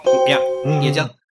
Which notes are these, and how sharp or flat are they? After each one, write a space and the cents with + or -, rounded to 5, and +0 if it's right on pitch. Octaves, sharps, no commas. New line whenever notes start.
F#4 +20 C5 +0 G5 +0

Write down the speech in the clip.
ya Hmm, ya Jal.